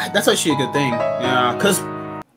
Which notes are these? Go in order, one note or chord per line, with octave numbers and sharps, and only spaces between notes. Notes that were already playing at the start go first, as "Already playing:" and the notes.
Already playing: G#2 F#5 A5
D#3
G#2 G#5 B5
G#5 B5
D#3
D#5
C#5 E5
G#2 D#4 F#4
D#3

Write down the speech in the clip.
That's actually a good thing. Yeah, because